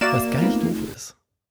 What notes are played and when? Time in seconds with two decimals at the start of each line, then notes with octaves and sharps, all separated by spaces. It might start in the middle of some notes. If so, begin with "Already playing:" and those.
0.01 A#3 F#4 D5 E5 A6 D#7 E7
0.42 A3 B3 C4 D#4 F4 B4